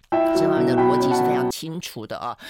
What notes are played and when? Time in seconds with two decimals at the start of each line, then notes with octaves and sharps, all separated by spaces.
0.12 E4 E5 G5
0.35 F#3
0.56 B2
0.78 F#3 G5 B5
1.00 C#4
1.10 F#5 A5
1.22 F#3